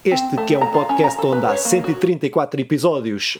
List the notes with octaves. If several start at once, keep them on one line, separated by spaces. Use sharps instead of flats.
C4
A3
A#5
F4
C#4
A#5
A4
B4
C#5
A#3
F#4